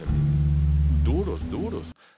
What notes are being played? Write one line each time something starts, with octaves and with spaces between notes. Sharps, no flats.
D2 E3
E2